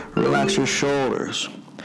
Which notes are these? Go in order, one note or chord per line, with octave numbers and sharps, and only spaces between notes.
A4
F4
G#3
G4